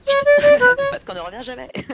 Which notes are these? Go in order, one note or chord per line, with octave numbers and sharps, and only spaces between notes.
C#5
D5
D5
B4
C#5